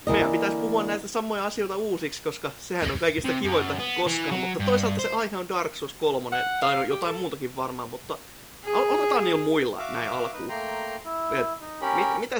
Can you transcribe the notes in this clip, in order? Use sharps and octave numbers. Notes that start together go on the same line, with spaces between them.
D3 E3 A#3 D#5
C3
F#2
B3
E3
F#3
G2
C5
F#5
F5
G4
A4
G#4
F#4 E5 F5 D6
D#4 B4
A3 A#3 G5 A#5 C6
E4
D#4
C#4 G4 A#4 B5